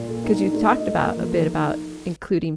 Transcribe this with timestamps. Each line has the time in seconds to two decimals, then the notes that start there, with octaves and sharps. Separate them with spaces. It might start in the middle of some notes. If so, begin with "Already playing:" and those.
Already playing: A#2
0.08 A4
0.24 D#4
0.40 D4
0.54 A3
0.70 D#5
0.86 A4
1.02 A#3
1.17 F3
1.32 A4
1.48 D#4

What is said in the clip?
because you talked about a bit about including